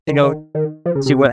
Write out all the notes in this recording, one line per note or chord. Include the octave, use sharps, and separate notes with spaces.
D#3
D#3
D#3
F3
C#3
C3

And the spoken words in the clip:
to go see what